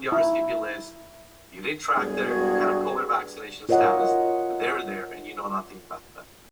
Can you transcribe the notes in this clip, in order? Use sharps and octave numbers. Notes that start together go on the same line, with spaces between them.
E4
E1 G2 G#4
G2 F#4
F4 A#4 C#5 D#5 F#5